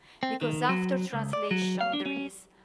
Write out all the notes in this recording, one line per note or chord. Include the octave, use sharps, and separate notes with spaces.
C4
D#3
F#3
C#2
D5
F#3
F5
D4
C#4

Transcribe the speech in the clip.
because after translation there is